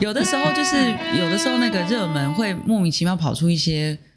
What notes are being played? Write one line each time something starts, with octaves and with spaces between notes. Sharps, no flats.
F#4
E4
D4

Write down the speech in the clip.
有的时候就是有的时候那个热门会莫名其妙跑出一些。